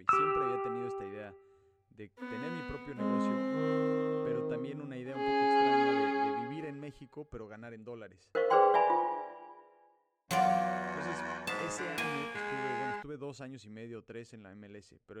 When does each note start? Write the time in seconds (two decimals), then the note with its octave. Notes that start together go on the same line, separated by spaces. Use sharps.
0.09 G4 E6
2.18 B3
2.98 G#3 C4
3.49 D#3
5.12 C#4 G#4
8.35 A#4 C5 D#5 F5 C#6
8.50 G#4 B4 C5 D5 G5 C6
8.74 D5 E5 G#5 B5
8.90 F4
10.31 E2 F#3 F4 D5
11.47 G#2 A5
11.77 D3
11.98 A#3 G#5
12.35 G#3